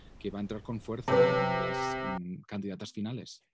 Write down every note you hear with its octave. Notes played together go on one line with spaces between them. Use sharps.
C3 B4 C#5 A5